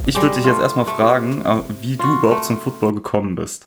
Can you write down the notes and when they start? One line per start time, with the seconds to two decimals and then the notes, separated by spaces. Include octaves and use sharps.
0.15 G3 G#3 G4
0.44 A3 F4
0.87 A3
1.01 C3
1.99 F4 F#4
2.31 A3